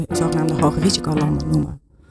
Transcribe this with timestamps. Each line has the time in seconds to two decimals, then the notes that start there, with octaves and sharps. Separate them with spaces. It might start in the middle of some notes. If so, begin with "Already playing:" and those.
0.10 F#2 F3 B3 D4 F4
0.58 F#2
0.82 F2 G#2
1.17 D#3 F#3